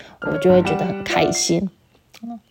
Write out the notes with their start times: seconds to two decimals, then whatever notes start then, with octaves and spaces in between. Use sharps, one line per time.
0.22 D3 F6
0.34 C#5
0.49 G1
0.65 G3 F#5 E7
1.09 F4 D5 E5 F#5
1.35 C7